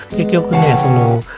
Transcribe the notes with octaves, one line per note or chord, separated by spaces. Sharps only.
G#3 B3
C#3 E3 G4 F5 F#5 A5